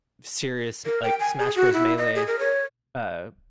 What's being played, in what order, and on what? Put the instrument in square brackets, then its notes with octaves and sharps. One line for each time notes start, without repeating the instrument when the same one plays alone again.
[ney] A#4
G5
G#5
G#4
F#4
E4
D#5
G#4
A#4
C#5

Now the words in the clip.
serious like Smash Bros. Melee uh,